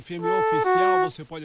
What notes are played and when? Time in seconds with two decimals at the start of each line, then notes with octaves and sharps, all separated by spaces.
0.22 A4
0.65 F#4